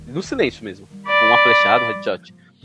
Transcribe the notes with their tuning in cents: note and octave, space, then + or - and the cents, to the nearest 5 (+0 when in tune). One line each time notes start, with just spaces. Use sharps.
D5 +0 B5 +0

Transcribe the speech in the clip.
No silêncio mesmo. Tipo, uma flechada, um headshot.